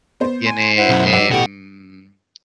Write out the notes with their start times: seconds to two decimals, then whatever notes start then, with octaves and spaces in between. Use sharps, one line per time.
0.20 B3 C5
0.46 G#5 C6
0.78 E4 C5 F#5 B6
0.89 B1 F#2 C#3
1.13 F#3 D#4 F#5 D6 E6
1.31 A1 B2 F#4 G4 A4 D7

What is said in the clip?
que tiene em,